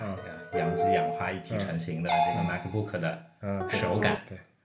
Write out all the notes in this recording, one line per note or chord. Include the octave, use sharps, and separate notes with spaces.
B4 D#5
F#4 G4 A4 F5
A4 F5 G5
F5 G#5
F#4
A3
G#3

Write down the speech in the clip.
嗯。阳阳极氧化一体成型的这个嗯。MacBook 的嗯，对手感，对，